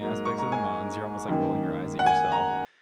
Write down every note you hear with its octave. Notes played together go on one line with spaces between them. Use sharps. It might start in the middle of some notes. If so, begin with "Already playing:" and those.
Already playing: G#2 F#3 A#3 A#5
C#6
A#5
G#5
F#2 D#3 A#3
F#5
G#5
A#5